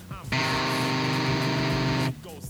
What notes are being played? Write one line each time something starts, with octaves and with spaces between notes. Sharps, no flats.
C3 D#3